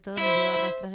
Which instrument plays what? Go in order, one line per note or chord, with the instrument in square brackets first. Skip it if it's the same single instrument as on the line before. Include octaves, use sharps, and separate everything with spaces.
[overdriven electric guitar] E4 [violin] C5 E5